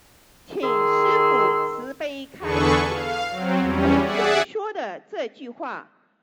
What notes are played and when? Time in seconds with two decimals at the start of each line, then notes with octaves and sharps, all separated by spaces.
0.62 D#3 G#4 C6 E6
2.39 E2 D3 G#4 A4 B4 C#6
2.90 F5
3.30 F#3 C4
3.60 E2 G3 C#4
4.01 G#4 D5 E5 F#5